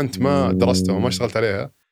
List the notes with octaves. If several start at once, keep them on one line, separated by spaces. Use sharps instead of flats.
F#2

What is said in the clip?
أنت ما درستها وما اشتغلت عليها